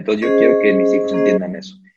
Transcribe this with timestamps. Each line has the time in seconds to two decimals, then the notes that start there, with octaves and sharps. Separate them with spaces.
0.22 C#4 G#4 C5 D#5
1.14 A#3 C#4 G#4 C5 D#5